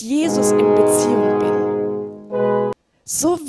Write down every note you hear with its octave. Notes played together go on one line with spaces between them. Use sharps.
G#2 B2 D#3 G#3
B2 G#3 B4